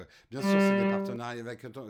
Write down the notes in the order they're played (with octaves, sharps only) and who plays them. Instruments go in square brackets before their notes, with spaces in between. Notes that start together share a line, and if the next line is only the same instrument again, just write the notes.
[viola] G3